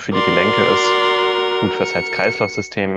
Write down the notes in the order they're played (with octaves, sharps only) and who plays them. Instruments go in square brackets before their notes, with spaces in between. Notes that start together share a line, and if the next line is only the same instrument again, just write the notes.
[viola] F#4 A#4 [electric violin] D5 C6
[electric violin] C#7